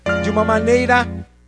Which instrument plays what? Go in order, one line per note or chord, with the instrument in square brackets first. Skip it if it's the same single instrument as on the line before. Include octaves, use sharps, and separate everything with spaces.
[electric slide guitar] F2 G#3 F4 [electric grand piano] D5 F6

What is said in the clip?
de uma maneira